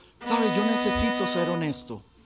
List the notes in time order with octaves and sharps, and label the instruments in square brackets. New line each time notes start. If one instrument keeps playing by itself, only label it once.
[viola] B3 D#5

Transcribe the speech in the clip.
¿sabe? Yo necesito ser honesto.